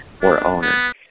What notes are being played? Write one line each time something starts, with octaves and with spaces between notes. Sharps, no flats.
D4
B3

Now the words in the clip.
or owner.